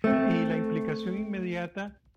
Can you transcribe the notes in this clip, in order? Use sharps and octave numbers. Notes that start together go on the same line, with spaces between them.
A3 C4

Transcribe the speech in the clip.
y la implicación inmediata